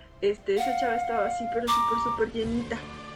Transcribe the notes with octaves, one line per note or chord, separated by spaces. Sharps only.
F5 F#5
A#5 D6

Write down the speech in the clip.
este, esa chava estaba así, pero súper, súper llenita.